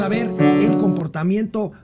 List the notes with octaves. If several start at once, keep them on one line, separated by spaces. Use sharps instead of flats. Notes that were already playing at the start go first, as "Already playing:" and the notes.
Already playing: C#3 A3
F#3
D3 F#3
F#3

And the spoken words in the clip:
a ver el comportamiento